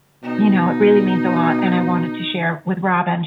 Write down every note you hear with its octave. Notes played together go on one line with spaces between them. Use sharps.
B2 D#4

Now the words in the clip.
you know it really means a lot and i wanted to share with robin.